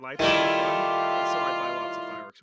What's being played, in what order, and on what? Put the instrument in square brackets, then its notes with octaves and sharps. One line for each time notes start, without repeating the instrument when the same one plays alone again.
[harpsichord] D#3 G3 [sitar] A3 E4 [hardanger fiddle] F4 [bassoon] G4